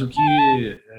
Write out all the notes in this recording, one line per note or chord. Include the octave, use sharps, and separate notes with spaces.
A5
G5
A5